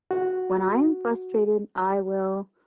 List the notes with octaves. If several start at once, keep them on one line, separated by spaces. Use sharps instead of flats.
F#4